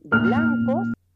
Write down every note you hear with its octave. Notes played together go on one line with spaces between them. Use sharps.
A#2 F6
A#2
A#2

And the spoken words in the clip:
de blancos